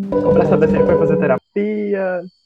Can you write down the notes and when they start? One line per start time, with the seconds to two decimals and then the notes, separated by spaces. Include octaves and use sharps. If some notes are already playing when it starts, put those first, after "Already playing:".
Already playing: G3
0.12 D4 B4
0.25 B4
0.31 G3
0.37 A#4
0.50 G3 A4
0.63 A#4
0.69 G3
0.76 B4
0.88 G#4 B4
1.08 F#3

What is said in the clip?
Pra saber se ele foi fazer terapia.